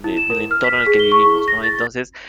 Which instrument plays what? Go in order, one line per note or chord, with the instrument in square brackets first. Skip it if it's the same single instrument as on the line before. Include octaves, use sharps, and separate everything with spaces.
[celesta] E4
E7
A#4
F6
B6
G#4
G7
C#6
E4
A#6
A6